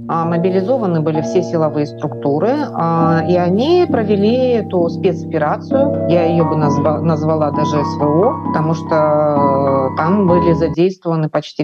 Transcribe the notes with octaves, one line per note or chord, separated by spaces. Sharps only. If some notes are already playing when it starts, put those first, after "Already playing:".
Already playing: A#2 A#3
A#2 A#3 E5 G#5
A#2 A#3 E5 G#5
A#2 A#3
G2 E3 A#3 D#5 G5
G2 E3 A#3
G2 E3 A#3
G2 E3 A#3 C#5 E5
C#5 E5
D#5 G5
A#5 C#6
G2 E3 A#3 G#5 B5
G2 E3 A#3 G#5 B5
A#5 C#6
G#5 B5
A#5 C#6
G2 E3 A#3 G#5 B5
A#5
G#5 B5
G2 E3 A#3 G#5 B5
A#5 C#6
A#5 C#6
E2 C#3 G#3 G#5 B5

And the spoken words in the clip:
А мобилизованы были все силовые структуры, э, и они провели эту спецоперацию. Я ее бы назва, назвала даже СВО СВО, потому что э, там были задействованы почти